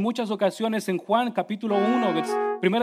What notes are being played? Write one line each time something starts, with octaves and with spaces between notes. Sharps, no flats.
A#3 F#4
G#4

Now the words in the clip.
muchas ocasiones en Juan capítulo 1, primera